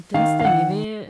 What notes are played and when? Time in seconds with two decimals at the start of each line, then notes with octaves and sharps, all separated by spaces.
0.14 D#3 F5
0.39 F5
0.45 D#3 F#5